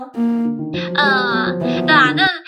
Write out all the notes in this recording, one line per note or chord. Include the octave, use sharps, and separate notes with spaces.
A#3
D3
D#3
F3
F#3
G3 G#3
F#3 B3
F3
E3 B3
F3
D#3
D3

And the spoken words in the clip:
嗯，对啊，那